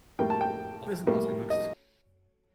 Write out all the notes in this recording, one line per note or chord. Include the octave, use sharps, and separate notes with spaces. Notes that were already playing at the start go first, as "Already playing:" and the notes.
A2 G3 A#3 G5
A5
G5
A2 G3 A#3
D#5